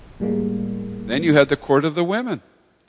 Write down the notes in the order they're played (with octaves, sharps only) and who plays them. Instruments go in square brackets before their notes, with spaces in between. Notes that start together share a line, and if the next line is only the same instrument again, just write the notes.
[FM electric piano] A2 G3 G#3 A#3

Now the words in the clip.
Then you had the court of the women.